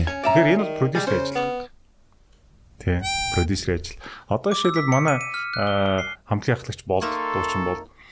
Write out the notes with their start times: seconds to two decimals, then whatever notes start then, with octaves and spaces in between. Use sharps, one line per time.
0.07 C#4 G#5
0.24 D5 E5 A#5
0.58 D#3
0.95 G3 G#3 G#4
1.07 C#3 C#4 C5
1.35 B3
3.02 G5
4.52 D6
4.65 E6
4.76 B6
4.92 C#7
5.08 D#7
5.21 D#7
5.34 F6
5.53 F#6
5.67 G7
5.86 G7
5.98 C7
7.02 A#3 D#4 A4 E5 C6 C#6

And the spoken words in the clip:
Тэгэхээр энэ бол продюсер ажиллах. Тий. Продюсер ажил. Одоо жишээлбэл манай хамтлагийн ахлагч болд, дуучин болд